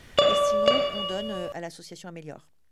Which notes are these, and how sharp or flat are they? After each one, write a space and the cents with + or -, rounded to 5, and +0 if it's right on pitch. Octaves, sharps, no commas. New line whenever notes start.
D5 -25
D5 -30